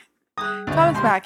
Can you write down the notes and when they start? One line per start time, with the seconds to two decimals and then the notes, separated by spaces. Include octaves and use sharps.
0.38 G3 G#4 D#6 F#6
0.67 D2 B2 D#5 F#5
0.81 G#3
0.94 D#2 C6